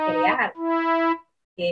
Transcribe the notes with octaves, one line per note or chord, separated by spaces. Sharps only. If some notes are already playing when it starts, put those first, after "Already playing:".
Already playing: D#4
E4